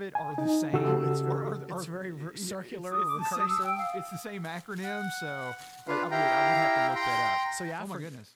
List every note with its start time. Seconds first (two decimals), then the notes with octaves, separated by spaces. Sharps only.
0.15 G#5
0.38 D#4
0.73 C#3 F#4 G4 A4 E6
2.91 D#6
3.07 D6
3.19 A5
3.31 D#6
3.47 E6
3.64 G5
3.78 F5
4.84 F#5
5.88 D4 F4 B4 F5
6.11 E4 G4 F5 G5 A#5
6.95 G5 A#5 C6